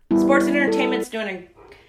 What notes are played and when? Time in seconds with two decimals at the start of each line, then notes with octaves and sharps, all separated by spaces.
0.11 G3 B3 E4
0.68 A4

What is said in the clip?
Sports and entertainment's doing